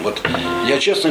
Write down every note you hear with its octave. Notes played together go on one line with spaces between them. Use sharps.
F2 B2
F4
C6 A6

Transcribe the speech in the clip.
Вот я, честно